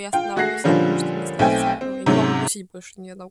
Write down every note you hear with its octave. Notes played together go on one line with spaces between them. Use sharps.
F4 G5
A3 F#4 G#4 F#6 A#6 C7
A#2 D3 F3 G3 C#4
B1 A3 C4 G5 G#5
C4
G#2 C3 F#3 C#4